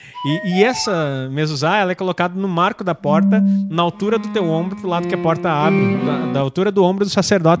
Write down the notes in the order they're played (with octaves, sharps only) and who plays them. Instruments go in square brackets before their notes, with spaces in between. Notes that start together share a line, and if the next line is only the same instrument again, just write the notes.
[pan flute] B5
D#5
F#5
A5
D#6
[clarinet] G3
[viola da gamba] G#3
F3
D#3 F3 G3
F#3 B3 C4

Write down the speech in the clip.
E, e essa mezuzá ela é colocada no marco da porta, na altura do teu ombro, para o lado que a porta abre, da, da altura do ombro do sacerdote